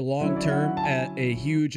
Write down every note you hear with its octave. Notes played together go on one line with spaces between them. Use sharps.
D3 F#3 C#4 E4 E5
C#5
D5
E5
F#5
A5
G#5